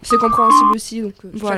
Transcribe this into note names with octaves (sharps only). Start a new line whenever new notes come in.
D#6
D6
C#6
D4 C6